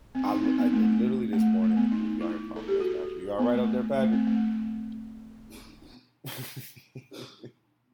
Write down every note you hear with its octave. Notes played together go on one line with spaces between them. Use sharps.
C4
D#4
D#4
C4
B3
A3
A3
A3
B3
D#4
E4
A4
G4
F#4
B3
A3
A3
C4
A3